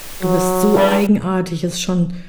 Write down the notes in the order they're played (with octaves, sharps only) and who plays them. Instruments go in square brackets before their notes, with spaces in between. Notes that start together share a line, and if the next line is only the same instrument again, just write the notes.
[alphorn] F#3
[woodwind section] E2 G2 G3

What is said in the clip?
Du bist so eigenartig, es ist schon